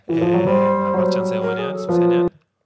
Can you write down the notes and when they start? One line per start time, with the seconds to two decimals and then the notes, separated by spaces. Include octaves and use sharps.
0.09 E3
0.21 F3
0.34 F#3
0.46 G3 C5
0.94 F#3
1.42 A#4
1.57 G#4
1.73 A4
1.88 F3 B4
2.05 B4